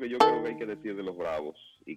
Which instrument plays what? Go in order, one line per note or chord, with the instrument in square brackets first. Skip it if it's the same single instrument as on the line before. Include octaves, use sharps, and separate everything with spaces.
[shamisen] D#3 A4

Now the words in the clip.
que yo creo que hay que decir de los Bravos y